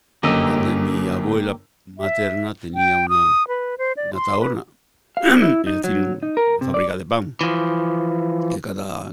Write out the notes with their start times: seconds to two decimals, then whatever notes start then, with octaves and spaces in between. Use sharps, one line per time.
0.23 G1 F#2 A#3 G4 D#5 E6
1.98 E5
2.75 G5
3.09 D#6
3.48 B4
3.78 C5
3.97 D5
4.14 C6
4.41 B4
5.17 F5
5.30 B3
5.42 E4
5.67 D#4
5.84 F#3
6.23 D#4
6.37 A#4
6.61 C3
6.74 D5
7.41 E3 F3